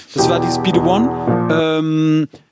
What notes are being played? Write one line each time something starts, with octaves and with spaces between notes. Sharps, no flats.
E2 B2 G4
E2 B2
A#2 F3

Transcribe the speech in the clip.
Das war dieses Be The One. Ähm,